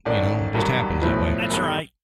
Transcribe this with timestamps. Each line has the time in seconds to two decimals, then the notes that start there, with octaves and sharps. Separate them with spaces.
0.05 A1 G#2 D#3 D5
0.54 G#1 G2 D#3 F#3 A#3
1.01 B1 A2 F3 B4
1.50 G1 G2 D#3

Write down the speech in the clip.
You know, just happens that way. That's right.